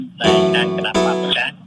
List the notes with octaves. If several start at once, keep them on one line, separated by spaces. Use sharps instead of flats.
F#2 E3 A3 F#4 A4
F#3 B3 E4 A4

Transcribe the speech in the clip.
តែខាងគណៈបព្វជិ